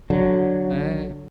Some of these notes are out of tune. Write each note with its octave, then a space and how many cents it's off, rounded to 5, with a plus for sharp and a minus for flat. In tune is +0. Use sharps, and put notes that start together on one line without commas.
D3 +0 F#3 +0